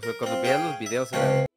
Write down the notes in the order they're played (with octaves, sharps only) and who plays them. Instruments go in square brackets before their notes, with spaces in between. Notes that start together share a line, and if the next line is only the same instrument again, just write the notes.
[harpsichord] A#4
C4 F4
C#4 G#4 F5 G5
E5
C#2 C3 F3 F4 C#5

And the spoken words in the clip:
sea, cuando veías los videos era...